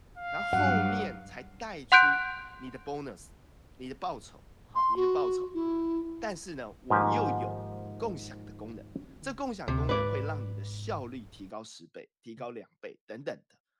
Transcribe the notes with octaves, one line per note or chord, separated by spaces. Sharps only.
F5
G2 F#3 F#5
F#5 C6 F#6 G6 D7
C6
F#4
E4
G#2 D#3 F3 A#3 G4
D2 C3
G#2 B4 D5